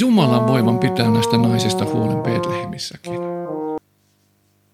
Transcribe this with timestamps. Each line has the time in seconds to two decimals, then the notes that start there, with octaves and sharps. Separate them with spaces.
0.16 A3
0.58 F#3
1.00 A#3
1.41 F#3
1.83 D#3
2.24 F3
3.06 F3
3.48 D#3